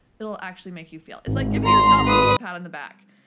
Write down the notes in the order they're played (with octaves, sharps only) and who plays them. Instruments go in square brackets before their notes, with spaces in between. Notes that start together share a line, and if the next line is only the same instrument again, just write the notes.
[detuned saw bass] G#1
[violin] A#5 C6
B4 D#6